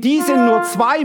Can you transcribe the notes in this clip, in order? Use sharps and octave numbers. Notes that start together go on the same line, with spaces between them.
F4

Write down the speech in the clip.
diesem nur zwei